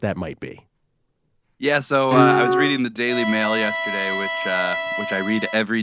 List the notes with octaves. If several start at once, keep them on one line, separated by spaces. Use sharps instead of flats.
C#3 F#4
E5 B5